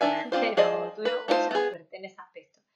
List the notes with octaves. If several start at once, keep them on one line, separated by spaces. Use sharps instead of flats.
D#3 F#3 D4 E5 G#5
C4 D4 F4 C5
F3 G#4 C5 D5 D#5
B4
A3 D#4 F4 G#4 C5
B3 G#4